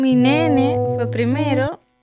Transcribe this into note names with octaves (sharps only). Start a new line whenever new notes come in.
D3
B2 B3
A2
A2
A2
B2
A2
D4